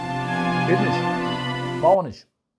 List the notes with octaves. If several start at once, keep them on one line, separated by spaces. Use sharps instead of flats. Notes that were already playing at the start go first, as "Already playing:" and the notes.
Already playing: C3 F3 B3 D4 F4 A5
G#5
A5
B5